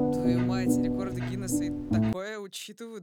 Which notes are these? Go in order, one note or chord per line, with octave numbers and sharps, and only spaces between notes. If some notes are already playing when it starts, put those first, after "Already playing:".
Already playing: D3 B3 D4
B2
B3 D4
B2
B3 D4
A2